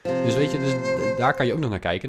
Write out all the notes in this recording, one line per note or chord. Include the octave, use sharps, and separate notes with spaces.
C3 F3 C5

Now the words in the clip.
Dus weet je, dus daar kan je ook nog naar kijken.